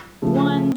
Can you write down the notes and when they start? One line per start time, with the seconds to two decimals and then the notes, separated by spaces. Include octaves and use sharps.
0.22 C#3 F3 A3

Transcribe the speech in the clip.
one